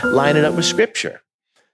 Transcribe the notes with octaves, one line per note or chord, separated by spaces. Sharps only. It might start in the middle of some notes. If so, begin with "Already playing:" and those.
B3 F6
F3
F3